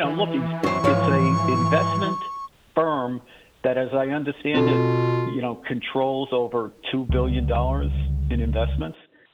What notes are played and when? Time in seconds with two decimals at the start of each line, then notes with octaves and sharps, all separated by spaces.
0.04 E3
0.64 F#2 C5 C#6
0.84 G#2 F3 C#5 F5
4.54 B2 C4 F4 A4
7.09 C#2 D3 G3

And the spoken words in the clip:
know, look, it's a investment firm that, as I understand it, you know, controls over two billion dollars in investments,